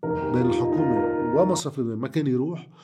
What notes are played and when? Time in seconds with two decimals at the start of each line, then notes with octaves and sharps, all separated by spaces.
0.03 F1 D#2 D#3 A#4
0.22 G4
0.40 F4
0.59 D#4
0.72 D#4
0.78 F4
0.96 A#4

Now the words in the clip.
بين الحكومة ومصرف لبنان ما كان يروح